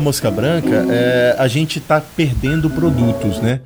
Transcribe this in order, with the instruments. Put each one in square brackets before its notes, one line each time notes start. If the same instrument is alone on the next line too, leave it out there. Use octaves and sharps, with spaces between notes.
[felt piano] F#2 D3 E4
[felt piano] F3 F#3 [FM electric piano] C4 D#4 F#4
[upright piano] F#6
C3
F1
C#5
A3
B1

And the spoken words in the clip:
mosca branca, é, a gente está perdendo produtos, né?